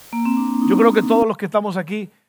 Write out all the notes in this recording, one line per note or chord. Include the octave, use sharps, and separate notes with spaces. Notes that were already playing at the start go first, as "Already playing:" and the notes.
A#3
C4
D4
D#4